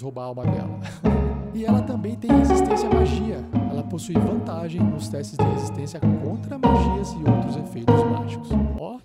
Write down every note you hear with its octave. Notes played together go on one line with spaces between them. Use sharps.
G#2 D#3 F#3
C#2 C#3 F#3 G#3 G#4
G#2 G#3
C#2 C#3 A#3 C#4 C#5
F#4 F#5
G#4 G#5
D#2 C#3 A#3 F#4 F#5
G#2 F#3 A#3
G#2 F#3 G#3 A#3 G#4
G#2 G#3
G#2 D#3 F#3 G#4 G#5
G#2 D#3 G#3
C#2 C#3 F#3 A#3 A#4 A#5
A#2 F#3 A#3
G#2 D#3 A#3 A#4 A#5
C#2 C#3 G#3